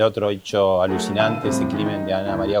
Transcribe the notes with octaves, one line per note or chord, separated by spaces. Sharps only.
F#3 A3 F#4 G#4 A#4
B2 D3 F5 E6 D#7
A2 C3 G3 C4
D#3 E3 G#3
D#4
D#2 D3 E4